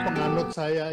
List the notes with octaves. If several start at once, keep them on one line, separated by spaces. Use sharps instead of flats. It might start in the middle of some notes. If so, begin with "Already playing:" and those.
Already playing: A#2 F#3 B3
G4 A4